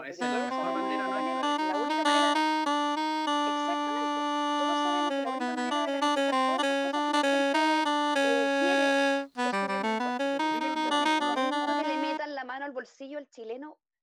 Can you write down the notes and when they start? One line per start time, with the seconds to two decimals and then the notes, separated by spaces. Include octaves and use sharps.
0.21 B3
0.51 C4
1.43 D4
1.58 D#4
1.73 D4
1.90 D#4
2.05 D4
2.35 D#4
2.66 D4
2.97 D#4
3.27 D4
5.10 C#4
5.25 C4
5.40 B3
5.57 B3
5.71 D4
5.87 C#4
6.02 D4
6.16 C#4
6.32 C4
6.59 D4
6.63 C#4
6.93 D4
7.13 D4
7.23 C#4
7.54 D#4
7.86 D4
8.15 C#4
9.38 B3
9.53 G3
9.69 G3
9.83 A3
10.00 B3
10.19 C#4
10.39 D#4
10.61 D#4
10.76 D#4
10.91 D4
11.06 D#4
11.21 D4
11.36 C4
11.52 D4
11.67 D4
11.83 D#4